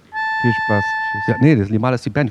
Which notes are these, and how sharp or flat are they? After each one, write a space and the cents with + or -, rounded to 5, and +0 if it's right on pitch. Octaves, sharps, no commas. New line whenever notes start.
A5 +0